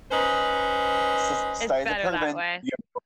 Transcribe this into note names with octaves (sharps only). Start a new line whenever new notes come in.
C#4 D#4 B4 C5